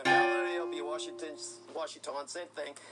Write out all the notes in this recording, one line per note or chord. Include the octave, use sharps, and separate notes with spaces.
F4 D5 G5 G#5